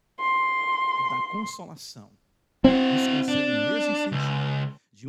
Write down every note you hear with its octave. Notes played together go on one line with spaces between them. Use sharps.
C6
C4 E4 F#4
D4
C#2